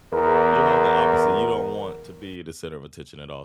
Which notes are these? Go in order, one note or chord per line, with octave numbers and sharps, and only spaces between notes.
E2 A#4